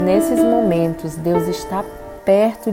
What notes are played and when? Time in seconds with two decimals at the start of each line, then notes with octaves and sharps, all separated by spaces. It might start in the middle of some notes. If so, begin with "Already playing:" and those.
Already playing: D4
0.14 E4
0.37 E4
1.35 A4